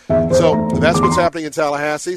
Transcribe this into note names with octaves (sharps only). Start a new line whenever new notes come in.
E2 E5
E2 C5
A3 A#5
E2
E2 D6
C6
A#5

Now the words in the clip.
So that's what's happening in Tallahassee.